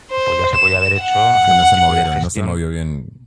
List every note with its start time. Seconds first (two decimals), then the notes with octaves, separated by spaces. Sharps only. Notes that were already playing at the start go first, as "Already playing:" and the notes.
0.11 C5
0.55 E7
1.02 F#5